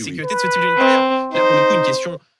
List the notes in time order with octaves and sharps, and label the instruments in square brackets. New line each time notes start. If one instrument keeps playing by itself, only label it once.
[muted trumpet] B4
[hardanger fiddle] C4
[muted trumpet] D#4 [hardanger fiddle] C5